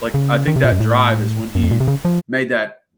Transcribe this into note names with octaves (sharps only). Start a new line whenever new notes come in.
C#3
D#3
C3
A#2
F#2
A2
F#2
F2
A#2
C3
C#3
F3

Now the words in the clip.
Like I think that drive is when he made that